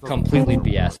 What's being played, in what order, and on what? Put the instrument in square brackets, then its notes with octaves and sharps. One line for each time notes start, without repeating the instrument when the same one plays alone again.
[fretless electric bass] D#1
D3 C4
D1 A#2 C4
D1
E1